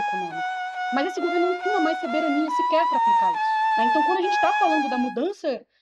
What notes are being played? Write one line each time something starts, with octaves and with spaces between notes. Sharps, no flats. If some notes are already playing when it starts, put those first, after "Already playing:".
Already playing: G#5
F#5
F#5
F5
F#5
F5
B5
A#5
A5
G#5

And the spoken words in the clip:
econômica. Mas esse governo não tinha mais soberania sequer para aplicar isso. Né? Então, quando a gente está falando da mudança